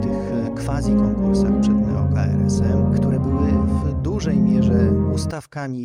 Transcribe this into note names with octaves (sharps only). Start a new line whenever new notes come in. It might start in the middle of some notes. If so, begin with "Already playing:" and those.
Already playing: G1 G2 A#3 C#4
A#1 A#2
G#3 C4
C#2 C#3 G3 A#3
G#3 C4
G1 F2 C#3
G3 A#3
F1 F2 C#3
F1 D#2 C#3 G#3 C4
C2 C3
F3 G#3
G1 F2 C3
D#3